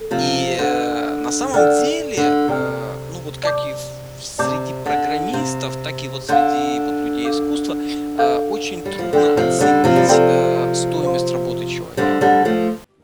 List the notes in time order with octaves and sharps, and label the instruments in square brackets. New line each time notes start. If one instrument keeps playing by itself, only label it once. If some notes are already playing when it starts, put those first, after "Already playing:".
Already playing: [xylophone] A4
[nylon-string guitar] C3 F3
[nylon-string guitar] D3 [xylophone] A4 F5 C6 G6
[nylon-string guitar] D3 [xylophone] A4 D5 G5 F6
[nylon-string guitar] D3
[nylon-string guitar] C3 [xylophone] A4 D5 G5 F6
[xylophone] D5 A5 D6 G6
[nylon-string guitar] C3 [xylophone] D5 A5 D6 G6
[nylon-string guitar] D3
[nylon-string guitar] C3 [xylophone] F5 C6 G6
[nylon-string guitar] D3 [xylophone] F5 C6 G6
[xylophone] A4 F5 D6 G6
A4 F5 D6 G6
[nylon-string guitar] G3
F3
[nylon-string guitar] D3 [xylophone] A4 D5 G5 C6 G6
[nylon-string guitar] C3 F3
D3 G3
C3 F3
G3
[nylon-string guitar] C3 F3 [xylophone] A4 D5 G5 C6 G6
[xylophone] C5 F5 C6
[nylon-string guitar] D3 G3 [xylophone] C5 F5 C6
[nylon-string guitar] D3 G3
F3 A3